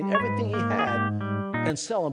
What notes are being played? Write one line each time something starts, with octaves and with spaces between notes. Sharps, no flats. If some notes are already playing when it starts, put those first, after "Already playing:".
Already playing: G3
C#5
G#2 B4
A#3
G#4
G#2 G4
G3
A#2 D#4